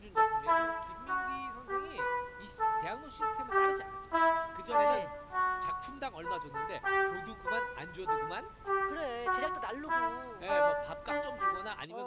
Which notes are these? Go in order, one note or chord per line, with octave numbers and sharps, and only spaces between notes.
A4
E4
F#4
G4
B4
A4
A4
G4
E4
D4
F#4
B4
A4
G4
B4
A4
G4
F#4
E4
D4
D4
G4